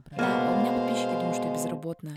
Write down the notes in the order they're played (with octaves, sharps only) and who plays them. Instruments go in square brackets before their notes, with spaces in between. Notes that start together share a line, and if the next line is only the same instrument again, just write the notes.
[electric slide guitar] B2 [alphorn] G#3 [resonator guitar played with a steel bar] A#3 B3 [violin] C5 F5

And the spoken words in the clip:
про Да, у меня подписчики думают, что я безработная.